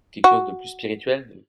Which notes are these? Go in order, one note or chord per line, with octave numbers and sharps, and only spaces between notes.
F#4